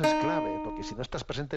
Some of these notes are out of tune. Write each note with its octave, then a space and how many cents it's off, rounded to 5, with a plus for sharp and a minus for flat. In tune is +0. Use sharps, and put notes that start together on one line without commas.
D#4 -15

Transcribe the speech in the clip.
es clave, porque si no estás presente